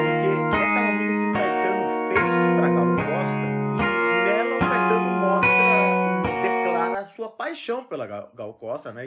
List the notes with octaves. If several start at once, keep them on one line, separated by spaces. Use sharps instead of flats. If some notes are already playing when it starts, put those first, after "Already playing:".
Already playing: D#3 A#3 F4 A#4
G#3 D#4 G#4
A#3 D#4 F#4 C#5
F3 B3 F4 A#4 C#5
C#3 G#3 D#4 F#4 C#5
A#3 C#4 F4 A#4
F#3 C#4 F4 G#4
F#3 C#4 F#4 B4
A#3 C#4 F#4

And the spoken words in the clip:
Porque essa é uma música que o Caetano fez pra Gal Costa e nela o Caetano mostra e declara a sua paixão pela Gal Costa, né?